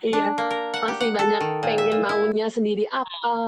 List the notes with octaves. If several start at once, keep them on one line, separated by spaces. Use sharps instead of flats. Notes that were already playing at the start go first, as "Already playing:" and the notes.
D4
A#3
A#4
F#5
G4
F#5
A4
D#3
A#2
E5
A#2
E4